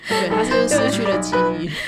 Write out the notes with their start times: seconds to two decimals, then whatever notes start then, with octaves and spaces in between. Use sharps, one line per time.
0.10 G3 A4
0.30 B1 A4
0.51 B1 C5
0.72 A2
0.78 D5
0.93 G3
1.06 D5
1.12 B1
1.32 B1 B4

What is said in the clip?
对，他是，是失去了记忆。